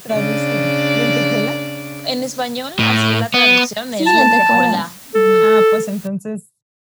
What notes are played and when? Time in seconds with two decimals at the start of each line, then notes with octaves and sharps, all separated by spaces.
0.12 C#3 D4 D5
2.79 A2
3.34 B3
4.07 A5
5.15 A4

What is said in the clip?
traduce. ¿Lentejuela? En español, así es la traducción, Sí, es lentejuela. lentejuela. Ah, pues entonces,